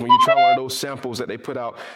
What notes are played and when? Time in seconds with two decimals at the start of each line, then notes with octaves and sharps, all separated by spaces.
0.09 B5
0.18 C6
0.27 E5
0.36 F5